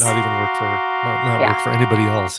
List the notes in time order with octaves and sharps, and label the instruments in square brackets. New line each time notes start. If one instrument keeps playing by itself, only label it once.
[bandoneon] F#4 F5 A#5 C6 D6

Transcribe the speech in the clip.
might not even work for might not yeah. work for anybody else.